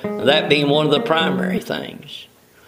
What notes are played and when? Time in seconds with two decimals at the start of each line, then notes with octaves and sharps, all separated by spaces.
0.04 G#3
0.28 F3
0.51 D#3
0.74 A#3
0.97 A#3
1.20 F#3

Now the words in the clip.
that being one of the primary things.